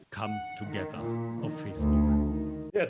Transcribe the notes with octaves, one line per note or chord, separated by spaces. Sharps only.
F#5
D#3
A#2
D#3
D2
D#3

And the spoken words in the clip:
Come Together auf Facebook. Ja,